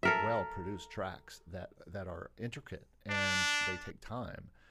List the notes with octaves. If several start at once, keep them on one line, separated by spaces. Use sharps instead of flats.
A4 A#4 E5
D4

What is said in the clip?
well produced tracks that that are intricate and they take time.